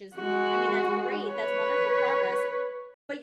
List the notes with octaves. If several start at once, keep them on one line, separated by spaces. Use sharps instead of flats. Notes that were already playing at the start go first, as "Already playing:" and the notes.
G#3 F#4
B4 C#5